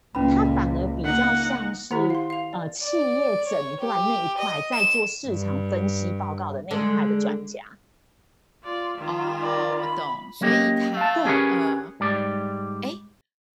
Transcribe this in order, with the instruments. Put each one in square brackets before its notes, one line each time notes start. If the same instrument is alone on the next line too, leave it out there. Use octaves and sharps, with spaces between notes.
[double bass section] C#2 [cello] A#2 [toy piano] C#4 B4 B5
[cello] A#3 D#4 [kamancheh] F#5
[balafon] D#3 E4 G4 [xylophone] F#5 A#5 B6
[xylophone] F5 C6
F5 F7
D5
[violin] D5
C#5
G4
D#5
E7
[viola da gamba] G2
[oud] D3 G#3 A4
[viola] F4 D5
D#3 F4
[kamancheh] A#4 D5
B5
[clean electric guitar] F#3 A#3 C#4 G4 D#5
F5 A5
C#4 G4 G#4 A#4 B4 C#5
G#2 G3 D5